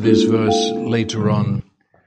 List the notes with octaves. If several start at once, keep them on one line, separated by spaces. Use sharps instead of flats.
G#3 A#3 D4 E4 F4 A4
A4 F5 G5
B2 D3 G3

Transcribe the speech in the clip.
this verse later on,